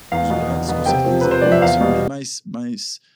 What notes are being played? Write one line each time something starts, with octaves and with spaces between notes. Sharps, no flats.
E2 F5
B2 B3
E2
B2 B3
C3 G5
F3 C4
C3 B4
C5
F3 C4 D5
E5
E2 F5
B2 G3